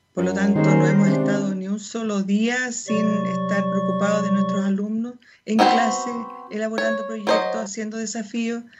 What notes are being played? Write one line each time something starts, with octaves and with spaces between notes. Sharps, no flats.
F#2
D#2 D#3 G#3 C#4 A#4 C5
C3 D4
C3 F#3 G3 D5 C#6
B3 C4 F#4 G#4 C5
C#5
F#3 C5 D#5